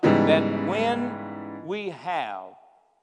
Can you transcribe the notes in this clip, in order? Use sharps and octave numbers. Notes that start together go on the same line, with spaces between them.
G#2 C#3 E3 G3 B3 D#4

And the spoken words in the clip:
that when we have